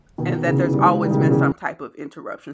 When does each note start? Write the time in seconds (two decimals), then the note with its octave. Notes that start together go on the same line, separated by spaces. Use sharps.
0.18 B2 D#3
0.46 C#3 E3
0.60 C#3 E3
0.74 D#3 G3
0.84 E3 G#3
1.03 D#3 G3
1.11 C#3
1.17 B2 D#3
1.30 C#3 E3